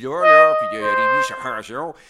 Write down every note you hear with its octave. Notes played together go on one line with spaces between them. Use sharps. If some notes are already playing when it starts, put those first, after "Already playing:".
D#5
C5